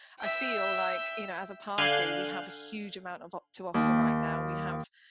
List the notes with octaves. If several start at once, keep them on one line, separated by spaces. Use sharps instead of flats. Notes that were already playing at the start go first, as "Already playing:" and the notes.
E5 G5
D3 F5 G#5 F#6 G6
D#2